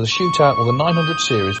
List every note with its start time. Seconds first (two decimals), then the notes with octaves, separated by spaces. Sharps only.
0.13 C#6
0.89 D#6 G6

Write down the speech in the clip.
the shootout or the 900 series